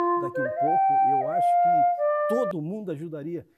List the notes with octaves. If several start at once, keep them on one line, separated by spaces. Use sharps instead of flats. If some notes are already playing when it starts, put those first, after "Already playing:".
Already playing: F4
C5
D#5
F5
G5
D#5
F5
D5